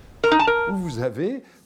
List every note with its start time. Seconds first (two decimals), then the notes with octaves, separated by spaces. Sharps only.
0.24 A#4
0.32 D#4
0.39 A5
0.47 A#4